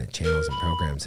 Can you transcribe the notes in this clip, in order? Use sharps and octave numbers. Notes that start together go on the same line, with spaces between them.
A#4
B5